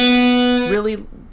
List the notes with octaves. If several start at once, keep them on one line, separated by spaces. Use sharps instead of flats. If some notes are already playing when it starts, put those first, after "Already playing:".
Already playing: B3